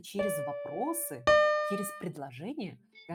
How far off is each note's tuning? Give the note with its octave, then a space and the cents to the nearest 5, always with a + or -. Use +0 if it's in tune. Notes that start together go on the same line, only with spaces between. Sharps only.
D5 -30
D5 +40